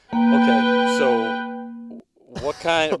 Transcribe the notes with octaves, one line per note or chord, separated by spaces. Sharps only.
A#3 B4 G5